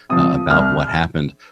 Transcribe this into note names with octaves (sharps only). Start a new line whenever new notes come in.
C3 F3 D#6
C2 F6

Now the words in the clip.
uh, about what happened